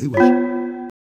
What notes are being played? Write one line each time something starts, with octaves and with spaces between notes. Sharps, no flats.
B3 F4 C5 C#5